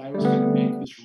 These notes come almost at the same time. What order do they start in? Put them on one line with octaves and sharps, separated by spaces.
G3 A3 D3 B3